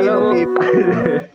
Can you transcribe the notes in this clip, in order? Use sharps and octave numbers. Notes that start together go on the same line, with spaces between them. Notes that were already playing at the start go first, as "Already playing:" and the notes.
Already playing: B3
F#4
A#3
B3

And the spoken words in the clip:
Alam mo, people,